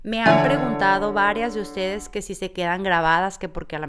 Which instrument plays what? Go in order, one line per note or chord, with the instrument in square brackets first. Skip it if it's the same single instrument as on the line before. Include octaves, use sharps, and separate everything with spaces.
[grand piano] D3 [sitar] E3 A4 C#5 [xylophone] E5 G#5